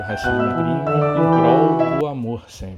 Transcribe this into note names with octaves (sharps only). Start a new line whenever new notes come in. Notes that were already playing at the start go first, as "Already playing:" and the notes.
Already playing: E5 F#5 F#6
G5 G6
B2 F#5 F#6
E5 E6
E3
D3 E5 E6
D5 D6
E3 B4 B5
G4 G5
F#4 F#5
E4 E5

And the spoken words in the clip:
racismo é crime, em prol do amor sempre.